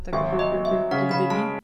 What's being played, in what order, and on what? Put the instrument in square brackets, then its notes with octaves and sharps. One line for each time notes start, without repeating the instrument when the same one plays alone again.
[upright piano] G#1 [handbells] E5
[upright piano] F#3
[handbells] D#5
[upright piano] F#3
[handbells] E5
[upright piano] F#3
[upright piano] C#3 [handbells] F#5
[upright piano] C#3 [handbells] B5
[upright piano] G#3 [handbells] A5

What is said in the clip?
tego, do Gdyni